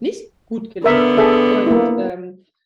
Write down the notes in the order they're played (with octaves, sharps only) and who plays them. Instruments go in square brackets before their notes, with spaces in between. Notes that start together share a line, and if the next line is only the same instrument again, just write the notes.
[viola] D3 B3 [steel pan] A#4 E5
[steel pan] G#4 A4 E5
A#3 E4